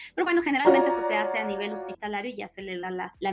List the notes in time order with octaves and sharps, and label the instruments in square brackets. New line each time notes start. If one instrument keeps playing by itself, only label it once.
[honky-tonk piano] F4 F#4 C#5 D5 A#5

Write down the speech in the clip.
Pero bueno, generalmente eso se hace a nivel hospitalario y ya se le da la,